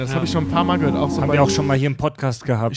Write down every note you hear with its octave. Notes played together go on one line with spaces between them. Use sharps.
F#2
F#2
F3
F#2
G3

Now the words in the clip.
Das Ja. habe ich schon ein paar Mal gehört. Auch so Haben wir auch schon mal hier im Podcast gehabt.